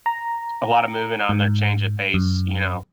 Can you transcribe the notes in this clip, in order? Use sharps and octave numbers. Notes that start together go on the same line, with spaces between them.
A#5
G#2
F#2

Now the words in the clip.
a lot of movement on their change of pace. You know